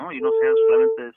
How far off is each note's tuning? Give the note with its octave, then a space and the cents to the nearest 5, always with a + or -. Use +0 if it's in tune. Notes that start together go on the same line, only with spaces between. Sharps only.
A4 +25